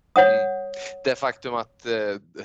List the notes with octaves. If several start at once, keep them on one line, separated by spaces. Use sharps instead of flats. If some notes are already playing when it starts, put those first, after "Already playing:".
C#5 F#5 D#6